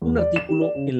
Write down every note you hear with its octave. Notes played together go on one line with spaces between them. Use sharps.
E2
D5
E7
G4
D5
C#3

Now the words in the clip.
un artículo en